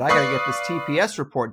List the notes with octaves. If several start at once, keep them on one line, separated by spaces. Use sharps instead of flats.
B4 D5 F5 C#6 D#6 F#6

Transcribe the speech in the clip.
I got to get this TPS report